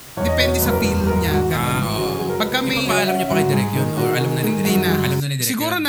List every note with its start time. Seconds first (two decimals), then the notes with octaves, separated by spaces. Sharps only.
0.17 E2 C#5
0.28 D#5
0.39 B2 C#5
0.61 F#1 B4
0.70 A#4
0.78 B4
0.84 E2
1.06 G#2 A#4
1.29 G#2 F#4
1.51 G#1
1.74 E3
1.96 C#3 F#4
2.07 G#4
2.18 F#3 G#4
2.29 A#4
2.41 C#2 B4
2.64 C#3
2.85 F#3 C#5
2.97 E5
3.07 C#4 F#5
3.19 E5
3.30 G#2 F#4
3.53 G#2 G#4
3.75 D#3 G#4
3.97 D#3 F#4
4.14 F#4
4.20 D#3 G#4
4.42 D#3 G#4
4.65 F#2 F#4
4.87 G#3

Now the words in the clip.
Depende sa feel niya, ganun. Ah, oo. Pagka may- Ipapaalam niyo pa kay Direk yun or alam na ni Direk? Hindi na. Alam na ni Direk Siguro yun?